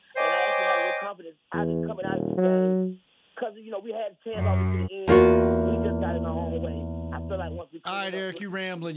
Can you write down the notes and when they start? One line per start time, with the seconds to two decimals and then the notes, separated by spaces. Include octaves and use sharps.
0.16 C5 C#5 D#5 G5 G#5 D6
1.53 E2
2.02 D#1
2.37 F#3
4.36 F#2
5.08 E2 A#3 F4 F#4